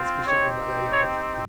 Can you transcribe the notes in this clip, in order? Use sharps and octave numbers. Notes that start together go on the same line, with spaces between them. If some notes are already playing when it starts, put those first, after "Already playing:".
Already playing: C4 F4
C4 D#4 G4 C#5
C#5